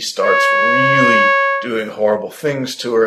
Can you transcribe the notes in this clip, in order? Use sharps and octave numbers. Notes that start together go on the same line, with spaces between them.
C#5